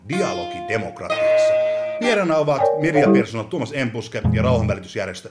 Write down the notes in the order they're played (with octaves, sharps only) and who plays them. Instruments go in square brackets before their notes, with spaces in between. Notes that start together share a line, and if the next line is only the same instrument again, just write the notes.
[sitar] F4
A2 D#5
D4 G4
[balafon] A#4 C#5 D5 G5 G#5
A4 C#5 F5 F#5
G3 E4 G4
[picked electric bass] F2 A#2 E3 G#3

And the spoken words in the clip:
dialogi demokratiassa. Vieraana ovat mediapersonal Tuomas Empuske ja rauhanvälitysjärjestö